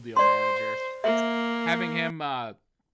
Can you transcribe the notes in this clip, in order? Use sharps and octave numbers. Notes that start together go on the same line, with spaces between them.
C5 D5 C6
A#3 E5